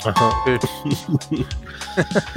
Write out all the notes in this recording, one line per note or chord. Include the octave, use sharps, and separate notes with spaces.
C5 A5 C#6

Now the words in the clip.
Ajá. Sí.